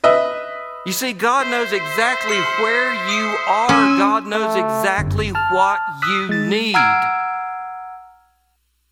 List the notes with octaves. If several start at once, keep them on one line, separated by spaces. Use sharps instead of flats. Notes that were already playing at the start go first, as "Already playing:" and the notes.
B4 D#5 E5
C5 E5
C6 F6 C#7
D#6 C7 C#7
C#4 G#5 C6 E6
A3
G1 F#2
A5 F6
D#6 E6 F#6 B6
G#3 A6
F#5 A#5 E6 F6 G#6 D7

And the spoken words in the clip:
You see, God knows exactly where you are, God knows exactly what you need.